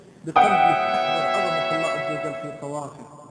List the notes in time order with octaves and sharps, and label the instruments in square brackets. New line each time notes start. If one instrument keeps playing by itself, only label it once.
[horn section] B2 C#5 E5 [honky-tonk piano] F#5 G5 D#6